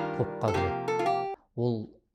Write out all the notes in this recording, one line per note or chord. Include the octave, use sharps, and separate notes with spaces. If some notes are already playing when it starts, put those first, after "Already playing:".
Already playing: G2 D#3 G3 D4 F4 A#4
A4
C3 F3 A#3 G4
A4
F4
G4